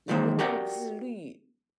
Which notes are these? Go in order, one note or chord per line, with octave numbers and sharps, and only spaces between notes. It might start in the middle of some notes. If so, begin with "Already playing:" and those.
B1 E2 D#3 G#3 A#3 C5
F#4 G4 A#4 D5 F#5 G5